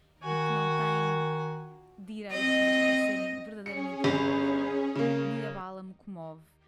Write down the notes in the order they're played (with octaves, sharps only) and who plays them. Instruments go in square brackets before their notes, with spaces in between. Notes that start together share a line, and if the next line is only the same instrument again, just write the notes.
[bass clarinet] D#3 [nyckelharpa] F#4 G#5
[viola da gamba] C4 D#5
[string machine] C#4 G#4 [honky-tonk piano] C#7
[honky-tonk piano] G1
C#3 A#3